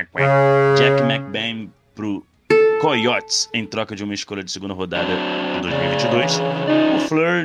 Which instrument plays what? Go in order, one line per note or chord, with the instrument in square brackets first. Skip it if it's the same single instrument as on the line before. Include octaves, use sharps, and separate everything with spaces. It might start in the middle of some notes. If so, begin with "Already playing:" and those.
[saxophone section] C#3
[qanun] A4
[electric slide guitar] F#3 C4 D4
[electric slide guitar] A2 D5 [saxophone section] C#3
[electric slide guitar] D3 E3
[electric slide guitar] C#4 F4 D5 [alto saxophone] D#4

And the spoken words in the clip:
Jack McBain para Coyotes em troca de uma escolha de segunda rodada de 2022. O Fleur,